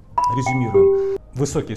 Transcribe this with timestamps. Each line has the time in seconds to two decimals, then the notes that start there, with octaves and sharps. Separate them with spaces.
0.18 B5
0.46 G5
0.74 G4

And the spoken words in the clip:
резюмируем. Высокие